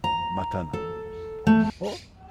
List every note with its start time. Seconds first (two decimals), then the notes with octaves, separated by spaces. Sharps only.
0.04 A#5
0.73 A4
1.47 A3